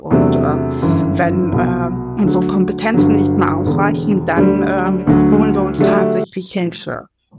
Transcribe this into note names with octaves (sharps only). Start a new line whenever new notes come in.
E2 C3 F#3 A3 D4
G1 F#2 E3
C2 B2 F#3
D2 D3 F#3
G1 G2 D3 F#3
E1 E2 D3
D2 D3 G3
D2 D3 F#3
D3 F#3 A3 D4 G4